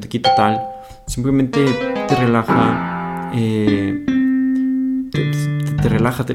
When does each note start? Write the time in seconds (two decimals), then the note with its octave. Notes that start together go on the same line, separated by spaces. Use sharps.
0.25 C5 G5
1.53 A#3
1.67 B4
1.81 C4
1.96 G#3
2.10 F#4
2.48 F2 C3 E3 F3
3.67 D4
4.08 C4
5.14 D3
5.78 G1